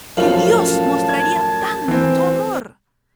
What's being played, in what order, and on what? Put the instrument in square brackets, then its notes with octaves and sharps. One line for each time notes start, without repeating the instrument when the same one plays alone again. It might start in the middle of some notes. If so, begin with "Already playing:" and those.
[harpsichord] A1 F#2 [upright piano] F3 [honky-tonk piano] C#4 F5 F#7 [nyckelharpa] A5
[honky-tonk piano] G#6
[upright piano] E3 C4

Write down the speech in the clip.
que Dios mostraría tanto amor.